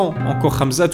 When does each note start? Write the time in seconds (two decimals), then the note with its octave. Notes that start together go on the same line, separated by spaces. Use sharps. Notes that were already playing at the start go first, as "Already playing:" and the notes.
0.11 G#3
0.15 B2
0.20 C4